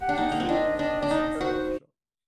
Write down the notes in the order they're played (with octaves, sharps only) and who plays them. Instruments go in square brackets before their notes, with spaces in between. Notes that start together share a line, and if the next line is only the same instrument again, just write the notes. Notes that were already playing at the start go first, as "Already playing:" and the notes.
Already playing: [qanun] G4 [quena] F#5
[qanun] D4
D#4
A#3
C4
[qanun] D4 [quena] D#5
[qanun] D4 [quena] D#5
[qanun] D4 [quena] D5
[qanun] D#4 [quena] D#5
[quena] A#4
[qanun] F#4 [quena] C5